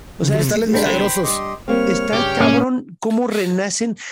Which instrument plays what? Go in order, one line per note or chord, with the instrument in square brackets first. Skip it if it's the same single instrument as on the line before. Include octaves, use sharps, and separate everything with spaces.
[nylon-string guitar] D#3 G3 D4 [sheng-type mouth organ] C5 G5 B5
[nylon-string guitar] G3 D4 [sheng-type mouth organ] G4 D#5 C6
[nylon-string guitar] G3 A#3 C4 [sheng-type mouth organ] C#5 F6
[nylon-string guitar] G2 C#3 [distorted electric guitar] G4
[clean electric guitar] A#2 A#3 [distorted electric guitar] C#4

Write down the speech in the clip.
O sea, cristales sí, milagrosos. Está cabrón cómo renacen.